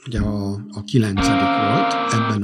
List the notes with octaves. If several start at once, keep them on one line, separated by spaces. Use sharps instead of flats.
G#3 D4
D#3 A#3 C4 C#4 A#4 F5